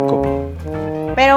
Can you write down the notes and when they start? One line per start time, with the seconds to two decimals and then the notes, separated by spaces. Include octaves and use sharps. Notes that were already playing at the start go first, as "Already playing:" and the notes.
Already playing: C#3
0.65 D#3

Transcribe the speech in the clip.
copy. Pero